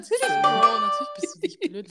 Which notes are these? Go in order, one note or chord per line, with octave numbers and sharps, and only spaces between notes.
G5
D5
D5